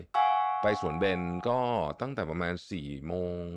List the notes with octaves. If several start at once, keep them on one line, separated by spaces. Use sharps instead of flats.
F5 F#5 G#5 C#6 E6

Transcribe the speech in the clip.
ไปสวนเบนก็ตั้งแต่ประมาณสี่โมง